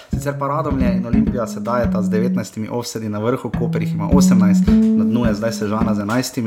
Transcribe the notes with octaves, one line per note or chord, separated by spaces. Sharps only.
C#3
E3
G#3
F#3
A3
G#3
F#3
E3
F#3
A3
G#3
G#3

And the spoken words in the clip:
Sicer pa Radomlje in Olimpija se dajeta z 19 offsedi na vrhu, Koper jih ima 18, na dnu je zdaj sežana z 11.